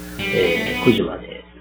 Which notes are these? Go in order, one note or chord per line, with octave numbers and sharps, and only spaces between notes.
G3
B3
A3
B3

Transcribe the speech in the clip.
えー、9時まで